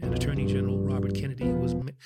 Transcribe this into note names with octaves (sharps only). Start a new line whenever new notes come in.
B1 F2 B2
A#1 G2
E1 F3 B3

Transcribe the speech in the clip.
and Attorney General Robert Kennedy, who was